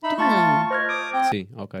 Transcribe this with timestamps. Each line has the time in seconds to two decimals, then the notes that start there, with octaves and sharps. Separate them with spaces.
0.03 D#4 E5 B5
0.18 A3 F4 A5 C#6 A6
0.71 C5 D#5 F6 G#6
0.89 D6 D#6 D7
1.13 C4 G5